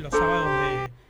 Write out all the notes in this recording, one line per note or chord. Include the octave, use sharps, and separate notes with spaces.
D4 A4 C5 A#5
G4